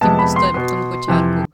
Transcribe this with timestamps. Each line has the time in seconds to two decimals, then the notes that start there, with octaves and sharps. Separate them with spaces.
0.01 F2 C3 G#3 B3 A5
0.19 B5
0.36 C6
0.54 B2 B3
1.08 F2 C3 E3